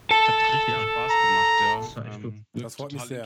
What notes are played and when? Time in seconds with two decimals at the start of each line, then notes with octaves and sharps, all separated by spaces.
0.11 A4 A5
1.10 A#5